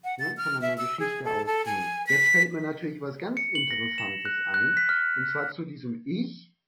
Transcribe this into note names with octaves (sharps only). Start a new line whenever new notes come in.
F#5
A6
F6
E5
E6
G#4
A4
A4
G#5
B6
C#7
F#7
A#6
E7
F#6
F#6
B6
F6